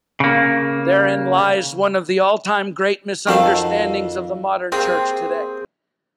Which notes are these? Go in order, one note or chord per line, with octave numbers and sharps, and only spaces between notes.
C#3 A#3
F2 D#3 F#4 A4 F5
C3 A#3 C4 G#4